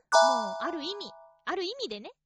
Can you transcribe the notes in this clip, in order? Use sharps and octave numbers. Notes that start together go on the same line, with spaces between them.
E5 G#5 A#5 B5 D6 F#6